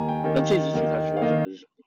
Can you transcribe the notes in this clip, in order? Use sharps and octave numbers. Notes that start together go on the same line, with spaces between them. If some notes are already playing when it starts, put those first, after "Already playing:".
Already playing: D#2 D#3 A#3 G#5 A#5
G5
D#2 D#3 A#3
D#2 D#3 A#3
F5
D#3 A#3 D#5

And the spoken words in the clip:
那这次去，他主要讲的是什么？